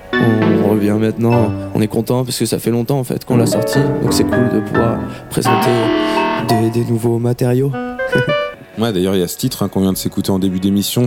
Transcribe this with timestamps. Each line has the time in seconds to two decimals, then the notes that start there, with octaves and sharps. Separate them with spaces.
0.13 B2 F#4 A6
0.42 E3 F#3 A3
1.30 G2 D4 E7
3.30 A#2 D3 D#3 F#3 G3
3.52 A4 C#5 D#5
3.73 C2 D4 A4 A6
4.06 E2 G2 D3
4.31 G#2 G4 D#5 G#6
4.75 E1 B1 F2 E6 A6
5.45 C2 C#4 G4 A#5
5.62 A#3 E5
5.83 D#4 F4
5.94 G#4
6.15 G4 A#5
6.49 F5 B5
7.73 B3
7.98 C5
8.12 B4
8.29 D5